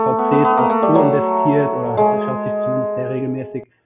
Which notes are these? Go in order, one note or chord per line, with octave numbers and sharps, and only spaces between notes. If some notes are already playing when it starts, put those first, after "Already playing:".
Already playing: A3
B3
B3
B3
A#3
A3
G3
F#3
G#3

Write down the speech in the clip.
VCs auch co-investiert oder schaut sich zumindest sehr regelmäßig